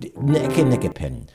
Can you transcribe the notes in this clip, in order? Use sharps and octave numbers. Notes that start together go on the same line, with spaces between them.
E2
D4
C3
C4
F3 D4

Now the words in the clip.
Necke Neckepen.